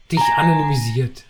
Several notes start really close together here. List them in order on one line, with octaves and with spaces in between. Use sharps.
A#5 G#5 A#6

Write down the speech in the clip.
dich anonymisiert.